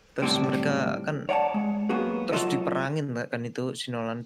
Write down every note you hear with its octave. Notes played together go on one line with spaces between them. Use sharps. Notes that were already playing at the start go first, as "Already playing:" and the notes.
F#2 A2 D3 G3 C4
C#5 D5 F#5 G#5 A5
G#3
F#3 A#3 B3 F#4 G#4
F#3 F4 A4 D#5